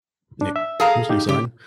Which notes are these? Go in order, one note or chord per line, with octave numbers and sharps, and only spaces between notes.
D4
E5
G#4 A4 F5 A#5
D#4 G4
C#3 G4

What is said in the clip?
Nee, muss nicht sein.